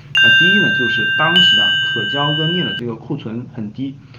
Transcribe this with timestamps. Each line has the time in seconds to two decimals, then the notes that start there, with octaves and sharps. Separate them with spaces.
0.15 G6 F7
1.36 F#7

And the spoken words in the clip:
那第一呢，就是当时啊可交割镍的这个库存很低。